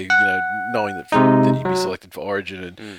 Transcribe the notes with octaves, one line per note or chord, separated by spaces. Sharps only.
F#5
C3 G#3 D#4
F#3